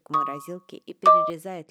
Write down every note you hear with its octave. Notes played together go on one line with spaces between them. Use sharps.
C#6 D#6
D#5 D6